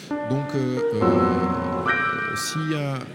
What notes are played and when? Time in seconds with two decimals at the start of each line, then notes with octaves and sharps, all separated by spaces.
0.11 D4
0.77 A#4
1.01 F2 A#2 F#3 B3 C6 E6
1.86 D6 E6 F#6 G6 A#6 D7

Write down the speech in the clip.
Donc, euh, s'il y a,